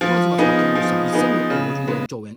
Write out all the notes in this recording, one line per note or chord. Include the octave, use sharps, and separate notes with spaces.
F3
B3 D#4 G#4
F3
B3 D#4 G#4
C#3
G#3 B3